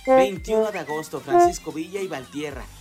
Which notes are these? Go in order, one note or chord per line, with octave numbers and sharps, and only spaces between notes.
C4
A3
F4